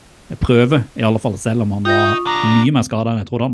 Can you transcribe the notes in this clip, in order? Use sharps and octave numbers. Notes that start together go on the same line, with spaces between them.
D#4 F4 E5 G5 G6 A#6
C#6 D#6
C2 D4 A#5